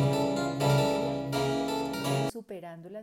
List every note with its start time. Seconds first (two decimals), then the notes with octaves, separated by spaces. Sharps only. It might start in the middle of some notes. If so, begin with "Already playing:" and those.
Already playing: C#2 C#3 E3 G3
0.13 A4
0.36 F4
0.60 C#2 C#3 E3 G3 A4
0.70 A#4
0.78 A4
1.33 C#2 C#3 E3 A#3 A#4
1.68 A4
1.94 A#4
2.04 C#3 E3 A#3 C#5